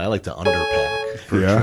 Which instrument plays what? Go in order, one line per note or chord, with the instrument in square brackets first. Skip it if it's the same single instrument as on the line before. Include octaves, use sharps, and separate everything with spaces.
[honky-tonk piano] A4 C#5 [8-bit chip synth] G#5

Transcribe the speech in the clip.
I like to underpack for Yeah?